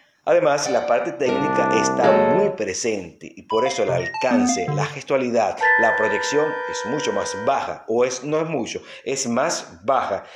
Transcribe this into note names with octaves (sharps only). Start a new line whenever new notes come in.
D5 F#5 G5
C2 A2 D4 A#4
D#2 F#3 G#3 A4
B5
F5
C3
A#6
A5
B3
F5
D3
A#4 B4 A5 G6 A6 B6